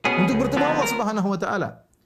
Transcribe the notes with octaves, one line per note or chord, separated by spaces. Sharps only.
B2 B3 C#4 G#4
C#2
D3 F3 B3 C4
A#4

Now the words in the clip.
untuk bertemu Allah Subhanahu wa taala.